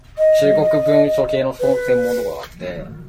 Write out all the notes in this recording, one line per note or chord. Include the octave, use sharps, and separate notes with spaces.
D#5
B4